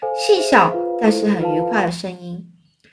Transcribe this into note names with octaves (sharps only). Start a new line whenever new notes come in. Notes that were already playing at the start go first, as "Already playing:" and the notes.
A4 C5 F5 G#5
G#4 C5 E5
F4 B4 F5
E4 A4 C5
F4 B4 F5 A5